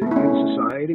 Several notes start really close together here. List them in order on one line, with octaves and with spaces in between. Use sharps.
A3 B3 E4 C#4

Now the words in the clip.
in society.